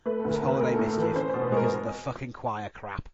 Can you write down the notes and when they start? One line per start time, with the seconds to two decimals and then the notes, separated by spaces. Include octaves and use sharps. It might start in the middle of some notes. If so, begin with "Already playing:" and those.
0.06 A3 B4
0.20 D2 A4
0.34 A#4
0.43 D2 B4
0.60 A3 A#4
0.75 A2 A4
0.88 A4
0.98 E3 B4
1.16 C#4 C5
1.30 B2 C5
1.43 B4
1.52 G#3 A#4